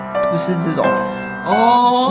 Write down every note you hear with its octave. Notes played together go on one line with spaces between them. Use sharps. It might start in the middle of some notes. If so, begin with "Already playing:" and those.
Already playing: C2 C3 G3 C4
D5
C2 B2 G3 C5
F#5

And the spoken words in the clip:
不是这种哦。